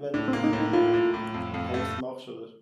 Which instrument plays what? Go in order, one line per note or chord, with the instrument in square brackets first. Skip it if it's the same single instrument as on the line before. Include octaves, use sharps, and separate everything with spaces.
[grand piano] A2 [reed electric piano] D4
[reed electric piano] C4
[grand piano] A#3
[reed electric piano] D#4
[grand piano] A2
[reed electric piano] D#4
[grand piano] A2 [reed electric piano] F4
[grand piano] A2
A2
F2
F2
A3